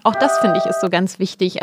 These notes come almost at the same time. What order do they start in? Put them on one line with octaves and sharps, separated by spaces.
E5 G4 F#5 D#5